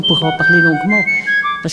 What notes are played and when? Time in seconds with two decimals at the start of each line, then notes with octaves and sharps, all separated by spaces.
0.03 G7
0.23 F#5
0.39 G6
0.72 F#5
0.89 C7
1.06 C#7
1.27 G#6
1.44 D6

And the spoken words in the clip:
pourra en parler longuement. Parce